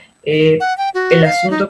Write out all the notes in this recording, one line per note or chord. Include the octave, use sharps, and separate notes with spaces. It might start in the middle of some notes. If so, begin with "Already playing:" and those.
F#5
G5
F#4
F5
D#4